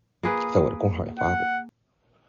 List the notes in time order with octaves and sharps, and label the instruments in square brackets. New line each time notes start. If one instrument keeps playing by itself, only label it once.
[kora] A#3 G#4 B4
[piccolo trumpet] F#5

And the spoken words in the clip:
在我的公号也发过。